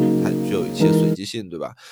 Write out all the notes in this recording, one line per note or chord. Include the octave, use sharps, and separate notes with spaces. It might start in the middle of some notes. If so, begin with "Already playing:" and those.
Already playing: C#3 F#3 A#3 D#4 F#4
E3 G#3 D#4 A#4